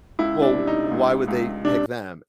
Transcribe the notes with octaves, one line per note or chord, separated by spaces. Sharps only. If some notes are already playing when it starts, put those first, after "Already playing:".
C#2 E4
D4
C3
D#4
C#2
C#2
C3 D4